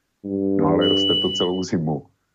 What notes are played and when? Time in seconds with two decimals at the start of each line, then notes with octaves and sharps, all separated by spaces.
0.24 G2
0.81 F#7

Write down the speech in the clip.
no ale roste to celou zimu.